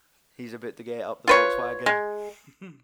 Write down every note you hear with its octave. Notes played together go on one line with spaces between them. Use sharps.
F4 B4 C#5
G#3